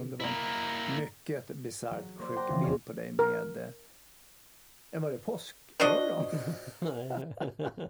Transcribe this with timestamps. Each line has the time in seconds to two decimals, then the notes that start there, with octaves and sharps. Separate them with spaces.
0.20 A#3 E4 D#5 A#5
1.91 F#3
2.19 A#3 C5 D5
2.36 F#5 G5 A#5 C6 D6 A#6
2.48 C#3 E3 F3 C4
2.64 E1 G#3 C#4 G#4 D5 F6
3.19 A#4
5.80 F3 D4 F#4 D#5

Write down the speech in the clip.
om det var en mycket bisarrt sjuk bild på dig med eh, var det påsköron? nej,